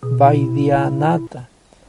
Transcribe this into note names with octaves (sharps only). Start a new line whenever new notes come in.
B2 G#4
E4